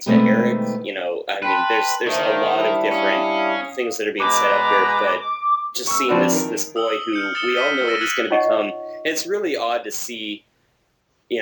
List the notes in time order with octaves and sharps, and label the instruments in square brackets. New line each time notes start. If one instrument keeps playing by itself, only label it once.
[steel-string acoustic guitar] B2 D#3 G#3 A3 B3 C4
[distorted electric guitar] B4 [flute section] G5 A5 C6
[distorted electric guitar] D#3 [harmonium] A#3 D4 D#4 [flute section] C5 E5
[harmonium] G3 D4 E4
[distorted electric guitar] C#4 [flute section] F5 D#6
[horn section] B2 G#3 A#5 [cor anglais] B4 [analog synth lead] D6
[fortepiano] C#6 E6
F3 C4 D4 F#4 B4
D#3 A#4
[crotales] D#6 E6 F#7 G7
F6 G6 C#7
D#6 A6 C#7 E7 G7
B6 D#7 G7
E6 A6 A#6 D7 E7
F#6 G#6 C#7 D#7 F#7
[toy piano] D#4 F4 C#5 D#5 F#5 C#6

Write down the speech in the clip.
to Eric? You know I mean there's there's a lot of different things that are being set up here, but just seeing this this boy who we all know what he's going to become, it's really odd to see, you